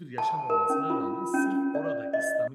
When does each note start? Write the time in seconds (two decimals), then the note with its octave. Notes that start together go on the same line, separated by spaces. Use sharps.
0.18 A5
0.50 A#4
0.70 C#4
0.90 F4
1.34 C#4
1.75 D5
2.13 D#5